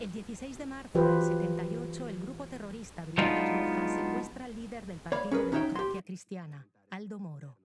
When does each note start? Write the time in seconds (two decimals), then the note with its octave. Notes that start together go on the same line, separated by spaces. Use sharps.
0.95 E3 F#3 F4 G4 B4 C5
3.18 F#3 G#3 B3 D4 D#4 F4
5.12 C#5 D5 F5 B5
5.31 C#4 G#4 A#4 B4
5.52 C#4 D#4 F#4 C#5 E5 G5
5.76 G4 C6